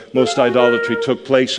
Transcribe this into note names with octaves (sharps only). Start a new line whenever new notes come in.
A4
F5
G#5
F#4
A#4